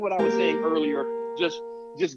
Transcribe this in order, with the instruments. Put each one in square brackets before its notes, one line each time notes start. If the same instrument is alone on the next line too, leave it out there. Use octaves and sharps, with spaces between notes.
[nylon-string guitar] A#3 G4 A#4